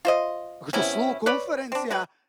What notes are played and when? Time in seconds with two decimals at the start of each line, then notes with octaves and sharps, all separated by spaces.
0.05 F4 C5 D#5
0.73 C3 B3 C#4 E4
1.26 B4 C#5 D5 B5
1.72 C4 D4
1.91 F#3 G#3 B4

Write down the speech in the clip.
Ako to slovo konferencia,